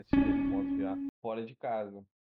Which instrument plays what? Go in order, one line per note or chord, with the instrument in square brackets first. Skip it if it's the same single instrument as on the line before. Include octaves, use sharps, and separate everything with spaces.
[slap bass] C#4